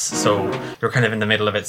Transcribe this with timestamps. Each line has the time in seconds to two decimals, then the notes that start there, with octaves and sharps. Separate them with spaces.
0.12 G#2 F3 A#3 D#4 F#4
0.23 G#2
0.37 B2
0.49 C3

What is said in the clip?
So you're kind of in the middle of it.